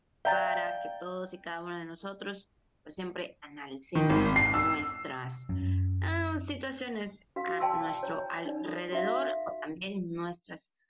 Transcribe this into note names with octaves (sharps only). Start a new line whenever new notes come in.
D5 E5 F5 G5 A#5 A6
D#3
G#1
C7
E6
F#2
F#4 F5
D5 G5 A5 C6 E6
C#5 A#5
D#4 D5
F4 A4
F#4 E5 F5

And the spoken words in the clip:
Para que todos y cada uno de nosotros pues siempre analicemos nuestras ah, situaciones a nuestro alrededor o también nuestras